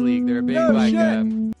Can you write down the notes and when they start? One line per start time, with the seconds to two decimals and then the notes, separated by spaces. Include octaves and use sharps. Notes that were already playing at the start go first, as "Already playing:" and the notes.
Already playing: B3
0.69 A3